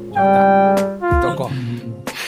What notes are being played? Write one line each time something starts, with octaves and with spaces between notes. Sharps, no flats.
G3 G5
F4